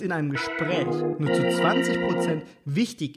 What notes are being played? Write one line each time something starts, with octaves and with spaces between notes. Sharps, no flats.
E4 A#4 B4 E5 F#5
D#3 B3 F4 G#4
F3 A#3 C4 A#4 A#5 B5